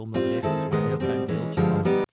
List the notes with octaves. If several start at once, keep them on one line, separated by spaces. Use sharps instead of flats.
G3 C4 F4
D#3 G#3 C4 E4 A4
G#2 D#3 G#3 B3
B2 G3 C4
E3 G#3 C#4
G2 D3 F3 G#3
G3 B3 D#4 G4